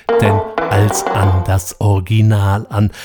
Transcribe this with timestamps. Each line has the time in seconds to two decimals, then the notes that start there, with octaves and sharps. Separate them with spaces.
0.09 A#3
0.25 A3
0.58 E3
0.74 F#3
0.91 G3
1.06 F#3
1.23 F3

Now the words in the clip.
denn als an das Original an.